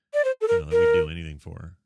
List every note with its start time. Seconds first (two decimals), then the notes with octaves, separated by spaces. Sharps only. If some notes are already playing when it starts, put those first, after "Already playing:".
0.14 D5
0.24 C5
0.41 A4
0.48 A#4
0.72 A#4